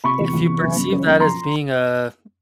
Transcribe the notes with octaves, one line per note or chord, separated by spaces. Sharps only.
C3 B5 C#6
E2
E2
C3
F#2
F#2
C#3
F#2
F2 A#5 C6